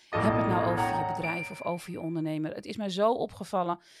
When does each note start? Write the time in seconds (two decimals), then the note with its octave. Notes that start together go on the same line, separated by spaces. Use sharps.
0.12 E1 A#1 A2 A4 D#5 D6
0.77 C#5 F#5 G5 A#5
1.23 D7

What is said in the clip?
Heb het nou over je bedrijf of over je ondernemer. Het is mij zo opgevallen